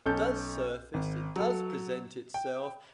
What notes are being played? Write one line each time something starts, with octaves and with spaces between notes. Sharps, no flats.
B1 C#4 A4 G6
G#1
F#3 A4
G5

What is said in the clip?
does surface, it does present itself,